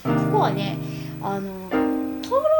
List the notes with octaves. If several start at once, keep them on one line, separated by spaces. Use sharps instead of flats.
C3 D#3 A#3 D4
C4 D#4 A#4 D5 F5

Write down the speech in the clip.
ここはねあのとろ